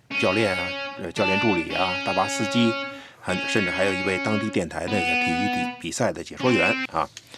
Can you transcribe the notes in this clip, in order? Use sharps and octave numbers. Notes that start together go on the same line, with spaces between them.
C#4
D4
C#4
C#4
B3
C#4
C4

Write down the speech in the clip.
教练啊、呃教练助理啊、大巴司机，还甚至还有一位当地电台那个体育比比赛的解说员啊。